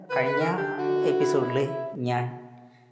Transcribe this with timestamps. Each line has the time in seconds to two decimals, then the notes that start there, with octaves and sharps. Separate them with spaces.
0.11 D3 B4
0.25 B4
0.33 D3
0.40 A#4
0.55 D4 G4
0.76 D3 F#4
0.98 E4
1.20 E4
1.42 E4
1.64 E4